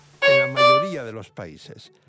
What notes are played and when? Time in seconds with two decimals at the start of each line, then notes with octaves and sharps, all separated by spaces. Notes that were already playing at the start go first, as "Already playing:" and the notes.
0.22 C#5
0.57 D5